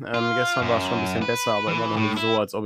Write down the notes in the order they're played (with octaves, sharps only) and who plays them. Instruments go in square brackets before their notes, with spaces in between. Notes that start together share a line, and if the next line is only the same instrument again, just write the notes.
[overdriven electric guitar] F4
F#2
B4
E3
A2
E4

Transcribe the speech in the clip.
Ähm, gestern war es schon ein bisschen besser, aber immer noch nicht so, als ob